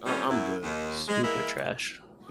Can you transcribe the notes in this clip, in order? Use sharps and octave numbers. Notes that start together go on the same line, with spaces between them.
D#3 F3 G3 A3 C4 C#4
F#2 F#3 E4
D#2 D#3
G#3
E3 G#3 A#3 E4 A#4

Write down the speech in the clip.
I, I'm good. Super trash.